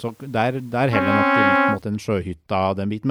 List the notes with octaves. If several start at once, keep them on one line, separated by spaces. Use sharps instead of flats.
C4 C#4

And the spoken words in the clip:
Så der, der heller nok litt mot en sjøhytta, den biten.